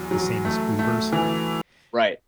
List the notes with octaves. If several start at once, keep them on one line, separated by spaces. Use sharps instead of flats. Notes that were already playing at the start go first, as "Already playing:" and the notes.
Already playing: E2 F#3
F#3
A3
A3
E3